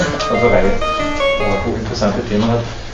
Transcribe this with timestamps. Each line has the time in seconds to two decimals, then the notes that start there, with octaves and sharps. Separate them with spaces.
0.04 D3
0.20 D#5
0.34 F5
0.63 A#3
0.81 D#5
0.99 D4
1.20 C#5
1.40 G#4